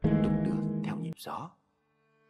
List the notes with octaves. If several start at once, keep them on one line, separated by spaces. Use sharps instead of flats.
D#3 E3 G#3 A#3